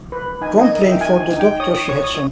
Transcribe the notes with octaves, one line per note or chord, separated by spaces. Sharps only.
B4
D#4 G#5
D#5
A#4
E5
G5
D#4 G#5
G#5
D#4
G5
C#5 D#6
D#6
C#5 C#6
D#6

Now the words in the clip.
complained for the doctor she had some